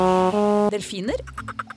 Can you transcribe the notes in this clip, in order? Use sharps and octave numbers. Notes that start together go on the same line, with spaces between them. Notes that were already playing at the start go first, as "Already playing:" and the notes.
Already playing: F#3
G#3